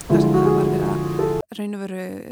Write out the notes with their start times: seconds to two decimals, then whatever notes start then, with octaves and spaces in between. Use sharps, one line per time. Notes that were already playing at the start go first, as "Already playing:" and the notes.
0.09 D3 F3 G#3 E4
0.22 F4
0.34 F#4
0.45 G#4
1.19 A4